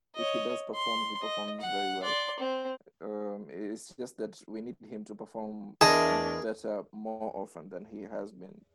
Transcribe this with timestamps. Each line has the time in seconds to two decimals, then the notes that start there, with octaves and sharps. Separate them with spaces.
0.15 C#5 D#5
0.75 C6
1.21 D#5
1.60 F#5
2.03 D5 C6
2.40 C4
5.81 E2 D4 G#4 A#4 D#5 A5